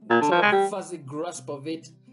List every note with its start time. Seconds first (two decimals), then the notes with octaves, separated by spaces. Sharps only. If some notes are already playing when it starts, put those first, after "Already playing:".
0.10 A#2
0.21 D3
0.32 F3
0.42 G#3
0.52 G3